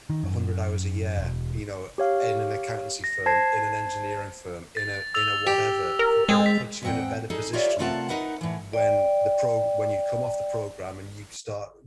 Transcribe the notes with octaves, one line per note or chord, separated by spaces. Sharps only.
D#3
F#2
E1
G4 C#5 F5
A#6
C5 A5 G#6 C7
A6
E6 A6 F7
G4
A#4
G#3 C4
B6
E2 G#2 C4 F#5 G5
D#4 G#4 A4
F4 G4 A#4 C#5 D5 E5
C3 A3 F4 A#4 F#5 A5
D#4 A#4 B4 F#5
A2 E3
D5 G5